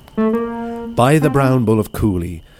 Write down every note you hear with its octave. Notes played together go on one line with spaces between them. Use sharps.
A3
A#3
C4
C#4